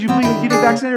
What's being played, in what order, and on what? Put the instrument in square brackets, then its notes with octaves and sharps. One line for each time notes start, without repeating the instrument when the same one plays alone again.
[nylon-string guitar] E3 B3 C4
[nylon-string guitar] D3 D#3 G5 [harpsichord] E4
[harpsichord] D4 G#4
[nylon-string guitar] C#3 A#3